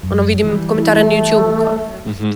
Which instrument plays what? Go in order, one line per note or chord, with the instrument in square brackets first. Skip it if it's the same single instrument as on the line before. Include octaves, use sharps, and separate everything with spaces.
[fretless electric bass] F#2
E3 G3
[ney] E4
A3